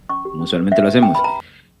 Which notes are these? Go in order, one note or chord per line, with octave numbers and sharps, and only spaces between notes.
C#4 C#6
G4
C#4
B4
C#4 E5
G4
C#4 G5
B4 B5
A#5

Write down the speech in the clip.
como usualmente lo hacemos.